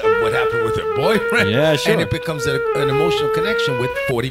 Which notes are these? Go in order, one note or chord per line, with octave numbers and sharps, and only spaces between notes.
A4
A#4
A4
A#4
A4
A#4
A4
A4
G#4
A4
B4
A#4
A#4
B4
A#4
A4
G#4
A4
G#4
A4
A#4
B4
C#5